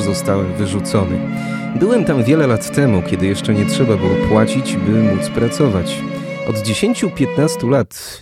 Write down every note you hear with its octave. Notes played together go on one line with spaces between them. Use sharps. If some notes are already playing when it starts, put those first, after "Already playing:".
Already playing: C#3 F3 A3 C#5
C#5
C#5
F5
D5
D3 F3 A3 C#4
C#5
B4
C#5
D5
D5
C#5
F3 G#3 B3 C#5
B4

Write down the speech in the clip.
zostałem wyrzucony. Byłem tam wiele lat temu, kiedy jeszcze nie trzeba było płacić, by móc pracować. Od 10-15 lat